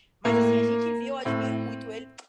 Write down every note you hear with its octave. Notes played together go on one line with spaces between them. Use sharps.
A2 A#3
A2 C4